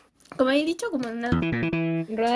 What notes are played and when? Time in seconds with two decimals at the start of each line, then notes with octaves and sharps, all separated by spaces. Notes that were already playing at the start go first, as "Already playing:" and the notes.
1.32 E2
1.42 E3
1.52 A#2
1.62 E3
1.73 E3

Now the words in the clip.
como he dicho, como en una, ¿Rueda